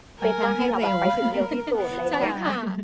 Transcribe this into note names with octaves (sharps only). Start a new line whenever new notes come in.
A#4 G#5
F5 B5
A#4
B3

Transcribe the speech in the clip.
ไปทางที่ให้เราเร็แบบวไปถึงเร็วที่สุดอะไรอย่างใช่เงี้ยค่ะ